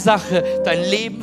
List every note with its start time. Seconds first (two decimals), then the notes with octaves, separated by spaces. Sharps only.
0.14 C5
0.30 C5
0.43 A#3
0.60 G3
0.79 D#6